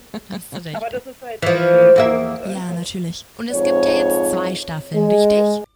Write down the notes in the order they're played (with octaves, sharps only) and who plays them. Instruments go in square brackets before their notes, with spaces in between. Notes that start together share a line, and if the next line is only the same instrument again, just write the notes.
[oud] E3 F3
E2 A#3 E5
[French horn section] F2 G#2 C#5
G#3